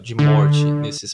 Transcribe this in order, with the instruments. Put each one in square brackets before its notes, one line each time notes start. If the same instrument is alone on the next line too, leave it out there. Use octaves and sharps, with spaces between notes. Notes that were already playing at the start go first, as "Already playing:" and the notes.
[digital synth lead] D3